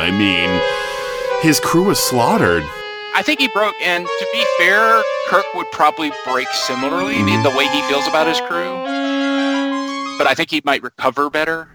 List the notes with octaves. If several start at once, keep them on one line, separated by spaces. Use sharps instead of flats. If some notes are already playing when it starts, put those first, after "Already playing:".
Already playing: G#4
C#5
B4
C5
G4 B4
G4
C5
G#4
A4
A#4 C#5
C5 D5
C5
A4
A4
G#4 D#5
E5
G5
C6
C#4 E6
D6
C6
A5
C4 G#5
G#5
G#5
A5
B3
C4
C#4 F5
E5
F5
G5
B5
C6
C#6
D#6